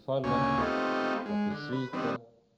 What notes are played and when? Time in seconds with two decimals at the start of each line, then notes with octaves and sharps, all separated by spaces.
0.24 D2 A#2 C#3 C#5 G#5
0.58 A3 B3 C4 D#4 F4 G4
1.26 G#3
1.50 D3
1.73 B4
1.93 D#3 G3 B3 C4 D4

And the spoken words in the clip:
faller, at de sviker,